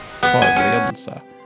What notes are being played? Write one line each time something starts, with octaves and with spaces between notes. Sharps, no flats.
B3
G#5
C#4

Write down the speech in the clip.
förberedelse.